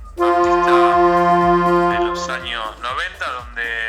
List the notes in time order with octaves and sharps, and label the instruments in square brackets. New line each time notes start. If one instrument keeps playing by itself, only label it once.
[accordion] F3 F4